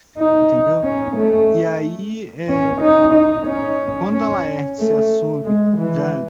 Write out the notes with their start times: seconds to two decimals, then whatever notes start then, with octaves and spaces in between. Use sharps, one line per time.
0.18 D#4
0.84 C#4
1.17 A3
2.49 C#4
2.82 D#4
3.14 D#4
3.47 C#4
4.13 C#4
4.79 A3
5.44 G#3
5.78 E3